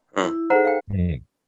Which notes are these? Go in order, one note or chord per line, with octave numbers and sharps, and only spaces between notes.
E4
D#4 G#4 A4 C5 F#5 A#5
F5 G5